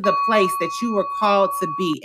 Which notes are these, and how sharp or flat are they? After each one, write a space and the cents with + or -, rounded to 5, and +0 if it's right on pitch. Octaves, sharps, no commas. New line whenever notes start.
C#6 +25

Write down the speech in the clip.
the place that you were called to be.